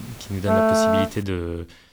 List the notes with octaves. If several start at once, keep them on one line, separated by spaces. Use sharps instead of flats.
A3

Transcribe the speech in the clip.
nous donne la possibilité de